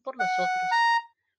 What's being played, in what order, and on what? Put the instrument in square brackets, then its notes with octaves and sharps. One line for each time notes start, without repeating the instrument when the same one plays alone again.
[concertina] F#5
A#5